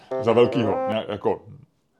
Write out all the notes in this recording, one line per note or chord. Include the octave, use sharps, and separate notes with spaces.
C3
A#2
C3
A#2
C#3
C4